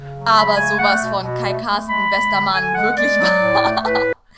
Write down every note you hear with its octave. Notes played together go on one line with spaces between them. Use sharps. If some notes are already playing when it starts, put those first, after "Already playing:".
Already playing: C#3
F#3
C#3 B5
A3 G#5
A3 F#5
B2
B2
A3
A3
G#3 B5
G#3
D3
D3 G#5
G#3 F#5
G#3 D5
F#3
A2
A3
A2 B4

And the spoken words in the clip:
Aber sowas von Kai Carsten, bester Mann, wirklich wahr.